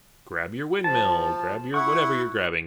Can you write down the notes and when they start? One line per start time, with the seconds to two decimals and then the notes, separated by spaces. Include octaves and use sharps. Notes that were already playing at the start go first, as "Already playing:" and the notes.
0.84 F3 A5
1.74 E4 F#5 C#6